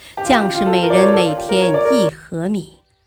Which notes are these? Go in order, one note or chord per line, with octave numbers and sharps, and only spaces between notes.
G4
F4
G4
G4
F4
A4
A#4
D5
C#5
A4
F4
G4
A#4
C#5
D5
A#4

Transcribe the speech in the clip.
将士每人每天一盒米，